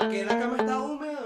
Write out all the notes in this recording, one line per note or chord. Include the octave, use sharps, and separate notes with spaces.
A3
A#3
A3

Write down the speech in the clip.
¿Por qué la cama estaba húmeda?